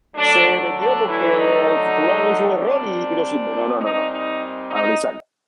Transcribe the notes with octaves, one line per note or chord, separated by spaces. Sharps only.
D3 F#3 A3 D4
D4
E3 E4
D#4
A#2 G3 C4 D4
D#4
D#4
D#4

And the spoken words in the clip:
se perdió porque fulano hizo un error y, y no sirve. No, no, no, no. Analizar